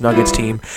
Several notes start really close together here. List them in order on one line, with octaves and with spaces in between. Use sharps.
F4 E4 G3 B4